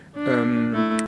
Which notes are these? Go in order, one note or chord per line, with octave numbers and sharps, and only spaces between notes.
D4
A3 E4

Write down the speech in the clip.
ähm,